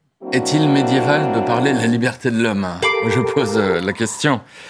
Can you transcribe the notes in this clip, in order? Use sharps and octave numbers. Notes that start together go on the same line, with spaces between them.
F#3 A#3 C4 D4 E4 F#4
G4 A4 A#4 F5 B5 D6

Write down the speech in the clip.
est-il médiéval de parler de la liberté de l'homme? Moi, je pose euh, la question.